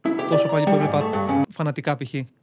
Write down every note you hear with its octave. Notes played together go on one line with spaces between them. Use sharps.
E4
G4
D5
A#5
G3
G#2
A3
G2
C#3